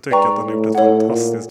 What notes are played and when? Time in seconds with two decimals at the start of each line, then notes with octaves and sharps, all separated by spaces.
0.11 G#2 B4 D5 G5 A#5 C#6
0.43 A2
0.75 A2 A4 C#5 F#5
1.07 A#2